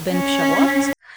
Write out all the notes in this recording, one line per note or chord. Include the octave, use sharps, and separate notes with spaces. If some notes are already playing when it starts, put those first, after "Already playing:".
C#4